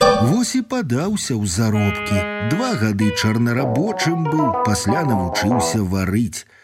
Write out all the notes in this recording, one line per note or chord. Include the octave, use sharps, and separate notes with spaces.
B4 D5 G5 C#6 D6
G#3
G#3
B4
B1
F#3
F#4
A#4
E4
B3
G3
C3
G#2
E2